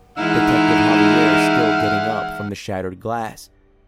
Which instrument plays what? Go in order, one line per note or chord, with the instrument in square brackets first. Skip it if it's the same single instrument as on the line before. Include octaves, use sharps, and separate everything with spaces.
[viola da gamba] E3 G#3 E4 [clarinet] D#4 [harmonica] F#5 F6